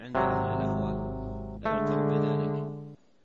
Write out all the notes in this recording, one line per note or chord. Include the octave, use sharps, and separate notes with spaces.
G#1 C3 F#3
D3 G#3 A3